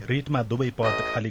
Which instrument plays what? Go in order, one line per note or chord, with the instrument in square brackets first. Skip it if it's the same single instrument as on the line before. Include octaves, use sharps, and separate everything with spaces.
[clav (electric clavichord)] A1 A2 [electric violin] D#5